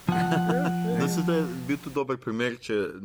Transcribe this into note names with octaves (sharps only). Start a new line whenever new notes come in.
F3 F#5